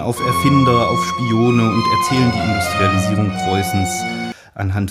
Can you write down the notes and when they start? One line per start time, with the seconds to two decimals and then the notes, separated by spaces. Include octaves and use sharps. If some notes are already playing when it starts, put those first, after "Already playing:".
0.17 F2 C3 F3 C#6
0.80 F#2 F3
1.43 F#2 F3 D#6
1.74 C6
2.05 F2 C#3 F#3 F#5
2.36 F5
2.67 G#2 F#3 D#5
3.30 F#2 F3 F#5
3.93 A#2 F3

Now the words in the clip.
auf Erfinder, auf Spione und erzählen die Industrialisierung Preußens anhand